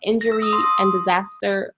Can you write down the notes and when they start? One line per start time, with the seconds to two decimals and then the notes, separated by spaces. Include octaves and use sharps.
0.21 A#6
0.32 E6
0.42 D#6
0.53 C6
0.63 D#6